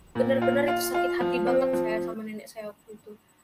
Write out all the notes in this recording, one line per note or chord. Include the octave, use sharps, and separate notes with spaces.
A#2
F4
F4
F4
F3
C4
F3